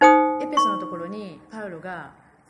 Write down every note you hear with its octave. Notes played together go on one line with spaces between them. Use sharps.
D#4 C5 G5 D#6
C#6